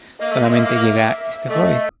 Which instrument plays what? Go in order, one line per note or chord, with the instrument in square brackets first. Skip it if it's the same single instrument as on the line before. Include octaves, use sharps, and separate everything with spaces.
[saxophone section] A#3 [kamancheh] D#5
[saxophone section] A3
G#3
[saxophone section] A#3 [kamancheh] E5
[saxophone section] A#3
A#3
[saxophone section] A3 [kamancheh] D#5